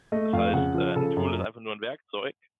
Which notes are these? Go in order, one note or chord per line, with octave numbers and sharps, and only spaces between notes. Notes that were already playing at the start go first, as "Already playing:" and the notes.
A3 D#5
F2 F5
C#3 F#5
F3
C#3 A4
F#2